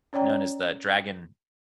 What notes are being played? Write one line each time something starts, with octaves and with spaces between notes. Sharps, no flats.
C#4 C#5 D5 G5 A#5